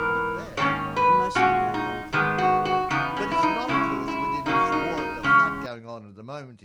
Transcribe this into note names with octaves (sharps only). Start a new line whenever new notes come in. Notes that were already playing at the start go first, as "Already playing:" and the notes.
Already playing: G#2 E3 B3 A#4
G#2 D#3 A#3 C#4 C#5
B4
A#2 G#3 C#4 F#4
D#4
G#2 D#3 G#3 B3
F#4
F#4
E2 C#3 B3 D#4
C#4
E4
D#4
F#2 C#3 G#3 C#4 E4
E4
C#3 F#3 A#3 C#4 D#4
D#4
D#4
E2 C#3 G#3 C#4